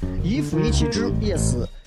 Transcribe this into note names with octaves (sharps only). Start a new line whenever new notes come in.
F#2
F#1
D3
D#3
C#2
A#3
G2
A1
F1
A1
F1